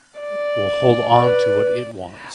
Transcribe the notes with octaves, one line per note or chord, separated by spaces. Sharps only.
D5
B4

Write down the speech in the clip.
will hold on to what it wants.